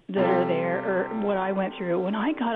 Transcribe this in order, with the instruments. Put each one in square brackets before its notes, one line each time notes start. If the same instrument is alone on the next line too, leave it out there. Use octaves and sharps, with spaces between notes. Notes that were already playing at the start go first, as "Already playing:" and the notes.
[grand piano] C3 G3 F4 A4